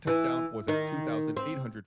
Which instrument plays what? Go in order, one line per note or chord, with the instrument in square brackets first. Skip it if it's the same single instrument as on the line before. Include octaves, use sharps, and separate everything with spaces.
[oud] E3
D#3
C4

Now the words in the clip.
touchdown was at 2,800